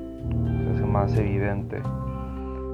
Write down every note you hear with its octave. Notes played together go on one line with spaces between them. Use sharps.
A#1 D#2